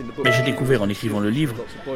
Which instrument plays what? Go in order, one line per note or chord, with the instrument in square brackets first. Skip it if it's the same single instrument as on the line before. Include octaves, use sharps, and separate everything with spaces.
[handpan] C3 A4 D#5 [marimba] E5 E6 [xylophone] B6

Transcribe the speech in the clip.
mais j'ai découvert en écrivant le livre